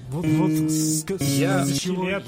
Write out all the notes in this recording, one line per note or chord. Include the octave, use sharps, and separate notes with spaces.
D#3
C#3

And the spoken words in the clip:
Вот, вот... Я, скелеты.